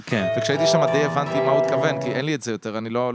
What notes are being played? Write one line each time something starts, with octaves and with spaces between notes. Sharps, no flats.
A2 D#5
E3 G3 A#3
E2 D5
C3 E3 G3 A#3 E5
C#3
F#3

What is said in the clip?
כן. וכשהייתי שם די הבנתי מה הוא התכוון, כי אין לי את זה יותר, אני לא,